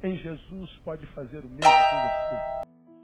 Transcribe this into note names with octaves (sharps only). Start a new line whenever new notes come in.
D#5 E5 G5 A#5